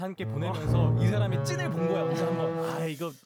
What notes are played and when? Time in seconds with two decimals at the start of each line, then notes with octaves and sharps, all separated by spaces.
0.19 A2
0.64 A#1 D#2
0.97 A2
1.30 C#3
1.78 E3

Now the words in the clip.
함께 보내면서 이 사람의 찐을 본 거야 언제 한번. 아 이거